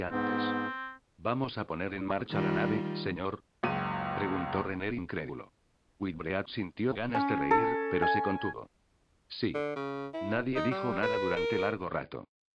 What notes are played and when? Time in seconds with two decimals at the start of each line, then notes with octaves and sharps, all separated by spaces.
0.11 G#2 B3 C4
2.30 D#3 G3 F4
3.63 F#1 C#2 D#7
7.15 C#4
7.51 A4
8.02 G#5
9.54 D3
9.76 C#3
10.14 E4
10.56 D#4
10.71 G3
11.03 B4
11.37 A#4